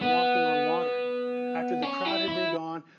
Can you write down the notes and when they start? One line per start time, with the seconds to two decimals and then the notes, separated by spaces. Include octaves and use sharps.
0.02 B3
1.82 C#4
2.05 E4
2.28 E4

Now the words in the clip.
walking on water. After the crowd had been gone,